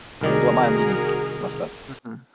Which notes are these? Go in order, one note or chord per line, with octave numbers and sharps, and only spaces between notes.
C2 D#3 F#4 G#4 A#4 D5